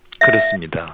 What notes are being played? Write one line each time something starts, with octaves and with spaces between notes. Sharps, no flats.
E5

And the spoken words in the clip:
그렇습니다.